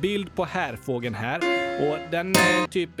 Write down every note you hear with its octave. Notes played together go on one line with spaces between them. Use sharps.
C#4 F4
D#4 F4 C5 A6